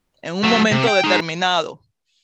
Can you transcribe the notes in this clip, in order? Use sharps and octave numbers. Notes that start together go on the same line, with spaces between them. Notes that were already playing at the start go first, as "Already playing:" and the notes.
F#3 A3
C3
G5
G#3 D#4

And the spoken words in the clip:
en un momento determinado,